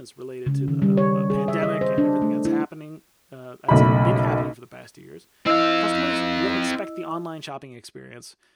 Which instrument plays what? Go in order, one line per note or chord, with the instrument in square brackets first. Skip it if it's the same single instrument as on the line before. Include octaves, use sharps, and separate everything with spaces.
[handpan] C#3
D#3
G3
C#5
G#4
E5
D#5
C5
D4
A3
E4
[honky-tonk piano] F#1 B1 A3 B5
[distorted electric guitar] C4 F5 [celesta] E4 D#5 E6